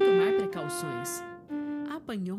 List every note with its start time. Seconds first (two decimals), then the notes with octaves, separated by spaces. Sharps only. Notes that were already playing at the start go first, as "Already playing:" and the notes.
Already playing: G4
0.53 F4
1.50 D4